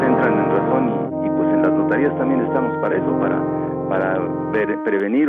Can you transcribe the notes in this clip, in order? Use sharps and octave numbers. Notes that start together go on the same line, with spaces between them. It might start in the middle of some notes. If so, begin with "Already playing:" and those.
Already playing: F2 C3 D#3 G3 A#3 D#4
F2 D#3 C4 D#4
F4
A#4
F2 C3 D#3 C4 D#4
D#4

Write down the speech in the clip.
entran en razón y, y, pues en las notarías también estamos para eso para para ver, prevenir